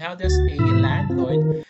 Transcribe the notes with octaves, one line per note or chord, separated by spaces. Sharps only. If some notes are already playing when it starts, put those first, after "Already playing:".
D2 F#4 A6
G#2 B2 E3 E4 B5 E6
G2 C#3 A5
C4 F4
D#3 A#4